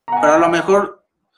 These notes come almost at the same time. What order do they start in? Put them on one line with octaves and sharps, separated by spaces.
A#5 F#5 G#5 D#5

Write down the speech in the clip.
pero a lo mejor